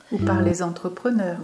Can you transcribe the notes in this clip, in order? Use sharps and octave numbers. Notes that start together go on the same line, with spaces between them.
G2 G3 E4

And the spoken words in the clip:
Ou par les entrepreneurs.